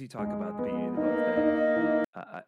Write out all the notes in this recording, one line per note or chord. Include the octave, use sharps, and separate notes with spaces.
G#3
B3
A#3 D#4
D#4
E3